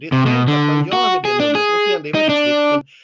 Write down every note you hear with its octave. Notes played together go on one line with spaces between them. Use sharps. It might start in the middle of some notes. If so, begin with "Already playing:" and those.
C3
B2
D3
F#4
G#4
D4
G#4
D#4
D4